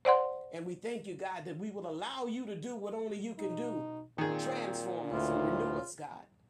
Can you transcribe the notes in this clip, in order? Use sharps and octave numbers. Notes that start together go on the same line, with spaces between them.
C5 D5 F#5 C6
B2 D#4
A#2 D#3 C4 G#4
D2 A2 F4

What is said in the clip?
And we thank you, God, that we will allow you to do what only you can do. Transform us and renew us, God,